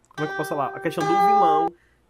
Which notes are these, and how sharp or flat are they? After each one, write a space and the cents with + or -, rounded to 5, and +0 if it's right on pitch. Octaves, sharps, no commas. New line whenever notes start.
G4 -10
G4 +40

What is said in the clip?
Como é que eu posso falar? A questão do vilão,